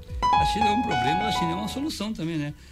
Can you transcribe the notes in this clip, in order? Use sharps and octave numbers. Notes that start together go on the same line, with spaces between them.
B5
G#5
G#5
F#5
G#5
F#5
B5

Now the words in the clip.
A China é um problema, a China é uma solução também, né?